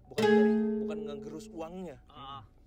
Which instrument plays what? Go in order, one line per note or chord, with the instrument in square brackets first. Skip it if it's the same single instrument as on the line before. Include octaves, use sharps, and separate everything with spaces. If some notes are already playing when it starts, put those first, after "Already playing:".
[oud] A3 G#4